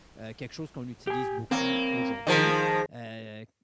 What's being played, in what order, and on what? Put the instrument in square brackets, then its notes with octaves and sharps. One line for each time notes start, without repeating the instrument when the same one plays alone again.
[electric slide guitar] G4 G#5
[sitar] A#3 [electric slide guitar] C4 A#4 C#5
[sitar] D#3 F3 A#4 [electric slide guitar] G#4 C5 D#5